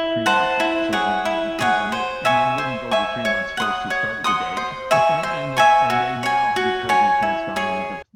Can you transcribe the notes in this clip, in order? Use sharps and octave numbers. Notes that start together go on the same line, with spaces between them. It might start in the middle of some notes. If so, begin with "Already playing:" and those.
Already playing: E4
C5 F#5 A5
E4
G#4 C#5 F#5
E4
G#4 C#5 F#5
C5
E5 G#5 C#6
C5
E5 G#5 C#6
C#5
F#5 C6 D#6
C#5
F#5 C6 D#6
C5
E5 G#5 C#6
C5
E5 G#5 C#6
F#4
C#5 G#5
F#4
C#5 G#5
E4
G#4 C#5